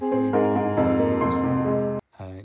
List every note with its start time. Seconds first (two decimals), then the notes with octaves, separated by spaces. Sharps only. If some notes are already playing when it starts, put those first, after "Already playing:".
Already playing: C4 G#4
0.12 C4
0.33 G#2 A#4
0.55 G#2
0.77 F2
0.99 A#3
1.21 F2 C6
1.43 C3
1.65 G#3